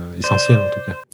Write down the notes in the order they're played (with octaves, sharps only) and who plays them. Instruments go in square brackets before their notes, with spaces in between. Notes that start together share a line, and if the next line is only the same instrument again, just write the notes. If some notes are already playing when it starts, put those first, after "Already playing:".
[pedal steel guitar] C5 [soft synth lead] D5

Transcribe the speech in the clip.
essentiels en tout cas.